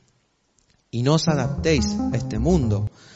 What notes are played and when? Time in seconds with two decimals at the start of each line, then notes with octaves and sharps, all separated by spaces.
1.28 F3
1.44 C#3
1.58 D#2
1.78 G#3
1.99 C4
2.12 C3
2.37 C2
2.50 C2
2.63 G#2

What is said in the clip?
Y no os adaptéis a este mundo,